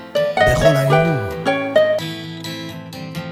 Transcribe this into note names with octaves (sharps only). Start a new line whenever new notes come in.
D5
D#5 F#5
C#5 E5
G4 B4 G5
C#4 C#5 G5
D#5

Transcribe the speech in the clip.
בכל העיר.